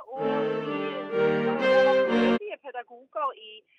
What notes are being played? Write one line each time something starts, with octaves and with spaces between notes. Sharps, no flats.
D#3 A3 C4 A4
G3 D4
D#3 G3 A#3 A#4
G3 C4 C5
F#3 A#3 D4 C5